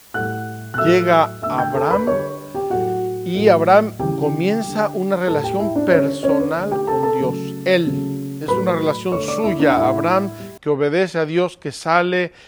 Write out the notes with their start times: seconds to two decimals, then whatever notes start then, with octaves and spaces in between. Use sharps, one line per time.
0.14 A2 G3 F#5 F#6
0.74 F#6
0.78 A2 F#3 A3 E5 E6
1.42 D3 A3 E5 E6
1.58 G5 G6
1.74 A4 A5
1.91 B4 B5
2.07 D3 G3 C#5 C#6
2.55 G4 G5
2.70 A2 F#3 A3 F#4 F#5
3.34 A2 F#3 A3
3.99 C#3 E3 G3 G4 G5
4.64 D3 G3
5.27 A2 G3 A4 A5
5.44 G4 G5
5.60 E4 E5
5.75 D4 D5
5.91 D3 G3 C#4 C#5
6.23 C#4 C#5
6.39 B4
6.55 D3 A3
6.71 G4 G5
6.87 A4 A5
7.03 A4 A5
7.20 C#3 F#3 A3
7.84 C#3 F#3 A3
8.48 A2 F#3 A3 B4 B5
9.12 D3 A3 C#5 C#6
9.28 D5 D6
9.44 E4 E5
9.59 D4 D5
9.70 F#5
9.76 A2 G3 E4 E5
10.40 G3